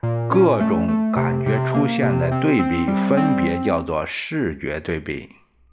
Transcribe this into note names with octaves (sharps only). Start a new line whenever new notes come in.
A#2
C#4
A3
A3
C3
C3
A#3
C3
C4
C4
G3
C4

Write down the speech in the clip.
各种感觉出现的对比分别叫做视觉对比，